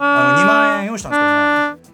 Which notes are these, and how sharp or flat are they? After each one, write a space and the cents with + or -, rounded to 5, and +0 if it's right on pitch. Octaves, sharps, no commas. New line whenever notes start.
D4 -45
D4 +0